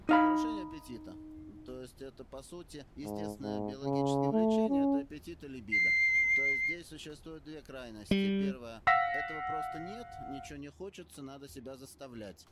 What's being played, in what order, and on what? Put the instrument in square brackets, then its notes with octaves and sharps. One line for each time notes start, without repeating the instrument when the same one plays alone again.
[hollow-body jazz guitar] D#4 F5 B5
[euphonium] G#2
G#2
C#3
A3
C#4
[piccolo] C7
[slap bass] G3
[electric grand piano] F5 F#5 E6 A#6 B6